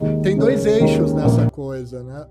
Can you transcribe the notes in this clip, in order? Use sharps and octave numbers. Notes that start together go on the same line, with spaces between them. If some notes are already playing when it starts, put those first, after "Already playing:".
Already playing: D#2 D#3 G#3 D#4
C#3 G#3 C#4 A#4
D#2 D#3 G#3 C#4 A#4
A#1 A#2 A#3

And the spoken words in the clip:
tem dois eixos nessa coisa, né?